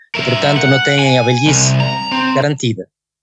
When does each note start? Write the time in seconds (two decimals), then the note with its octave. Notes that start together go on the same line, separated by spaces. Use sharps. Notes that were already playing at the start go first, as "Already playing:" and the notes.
0.15 A#4 E5
0.57 F#5
0.99 G#5
1.46 C2
1.80 A#5
2.11 C4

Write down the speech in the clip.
e, portanto, não têm a velhice garantida.